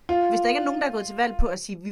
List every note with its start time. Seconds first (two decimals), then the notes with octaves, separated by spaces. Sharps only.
0.09 F4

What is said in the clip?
Hvis der ikke er nogen, der er gået til valg på at sige, at vi